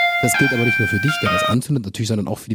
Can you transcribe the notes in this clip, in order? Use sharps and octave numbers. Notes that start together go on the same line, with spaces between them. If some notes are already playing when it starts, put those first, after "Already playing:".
Already playing: F5
G5
F5
D#5